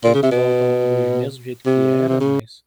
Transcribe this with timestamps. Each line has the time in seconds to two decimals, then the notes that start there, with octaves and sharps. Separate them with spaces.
0.04 A#2
0.14 C#3
0.23 C3
0.31 B2
1.66 C3
2.08 C3
2.20 C#3